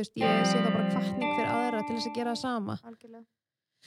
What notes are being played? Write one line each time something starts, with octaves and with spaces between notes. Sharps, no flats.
F3 G3 C4
D4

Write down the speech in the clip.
veist, ég sé það bara kvartning fyrir aðra til þess að gera það sama Algjörlega.